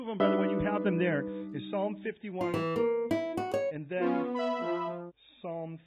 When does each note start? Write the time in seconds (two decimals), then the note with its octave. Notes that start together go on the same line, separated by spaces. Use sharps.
0.20 G3 D4 D#4 B4 E5
2.41 F4
2.54 E3
2.76 A#3
3.11 E4
3.37 F#4
3.54 C#5
4.00 B3 C#4 F4
4.34 E5 B5
4.65 F3